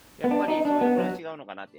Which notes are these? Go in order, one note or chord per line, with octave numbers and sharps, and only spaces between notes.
B3
D4
D#4
D4
B3
F#3